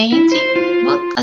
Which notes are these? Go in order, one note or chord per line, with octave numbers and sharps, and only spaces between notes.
E4
C5
F4